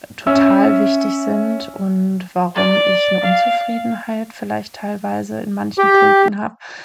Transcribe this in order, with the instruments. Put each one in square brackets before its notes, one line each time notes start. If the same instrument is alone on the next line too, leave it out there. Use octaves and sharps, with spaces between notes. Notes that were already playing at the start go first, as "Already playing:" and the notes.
[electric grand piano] C#4 E5 E6
[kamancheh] D5
F5
[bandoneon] G4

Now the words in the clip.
total wichtig sind und warum ich eine Unzufriedenheit vielleicht teilweise in manchen Punkten habe.